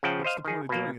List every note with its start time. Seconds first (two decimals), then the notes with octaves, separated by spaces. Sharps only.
0.03 C#3 F3 F#5 G5 A5
0.24 C5 D#5 F5
0.45 D#3 G#4
0.69 B2 A#3